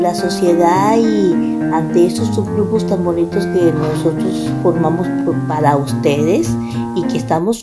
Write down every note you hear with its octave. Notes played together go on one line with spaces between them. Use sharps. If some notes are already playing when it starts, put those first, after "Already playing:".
Already playing: G#3 F4
G3
D#4
C#3
D#4
A#3
D#3
A#3
G#2
F2
F3
F2
F3
C3
D#3
A#3
C3
F3
C#4
C3
C3
A#2
A#2
A#2
A#2
C4